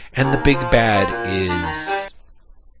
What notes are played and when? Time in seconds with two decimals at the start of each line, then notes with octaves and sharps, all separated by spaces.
0.22 D#2
0.37 A#3
0.51 F3
0.92 C4
1.09 A#2
1.47 D4
1.63 D#3
1.86 G3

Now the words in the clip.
and the big bad is